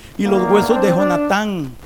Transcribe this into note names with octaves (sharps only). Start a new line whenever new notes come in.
E2 D#3 A#3
C4 D4
D4